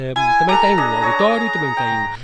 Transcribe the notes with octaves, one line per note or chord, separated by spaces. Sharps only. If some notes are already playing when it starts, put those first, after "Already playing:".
E4 G#5
G4 A4 B4 A#5
D4 G#4 D#5
G#4 C#5
G5